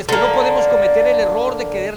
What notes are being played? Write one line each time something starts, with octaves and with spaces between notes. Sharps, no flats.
D3 A#3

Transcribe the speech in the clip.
es que no podemos cometer el error de querer